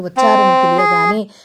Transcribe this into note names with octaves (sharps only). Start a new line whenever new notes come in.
C4
G#4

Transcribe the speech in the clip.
వచ్చారని తెలియగానే